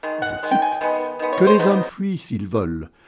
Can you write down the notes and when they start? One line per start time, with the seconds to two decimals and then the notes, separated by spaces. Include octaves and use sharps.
0.03 D#3 G#3
0.22 F#5
0.43 D#3 G#3
0.51 G5
0.62 G#5
0.81 D#3 G#3 B3
1.19 D#3 G#3 B3
1.32 C#5
1.47 C5
1.59 C#3 F#3 B3 D#4